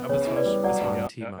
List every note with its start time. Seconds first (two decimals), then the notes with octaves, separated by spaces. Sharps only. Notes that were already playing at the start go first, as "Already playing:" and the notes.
Already playing: B3
0.09 C#3 C#5
0.27 E4
0.36 B4 D5
0.45 G3
0.64 F#3 D5 F#5
0.82 G2